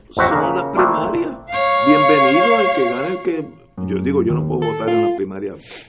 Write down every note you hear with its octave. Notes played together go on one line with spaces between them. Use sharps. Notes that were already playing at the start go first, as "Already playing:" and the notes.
A1 F2 C4 F#4 E5
C#3 A#3
A3 A#3 C4 D4 E4
C#5 F5
F#2
D#2
A4
F4